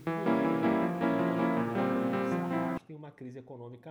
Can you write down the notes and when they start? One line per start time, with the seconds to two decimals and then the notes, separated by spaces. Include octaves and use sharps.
0.07 E3
0.26 G3 A#3 C#4 E4
0.44 E3
0.63 G3 A#3 C#4 E4
0.82 F3
1.01 A#3 C#4 E4
1.19 F3
1.38 A#3 C#4 E4
1.57 A#2
1.75 G3 C4
1.94 A#2
2.13 G3 C4
2.32 F3
2.51 C4 E4